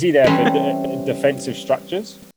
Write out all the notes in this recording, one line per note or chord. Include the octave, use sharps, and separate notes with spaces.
E3 G3 A3 C4 C#4